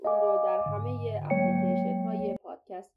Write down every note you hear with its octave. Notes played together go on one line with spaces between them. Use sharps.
D#5 F5 G#5 D6
G#2 D3
F#3 G#3 A#3 C#5 G5 C#7